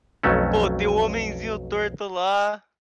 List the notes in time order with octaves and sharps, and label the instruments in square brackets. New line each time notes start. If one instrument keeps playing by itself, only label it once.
[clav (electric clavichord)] B1 F2 F#3 A3 C#4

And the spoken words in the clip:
Pô, tem um homenzinho torto lá,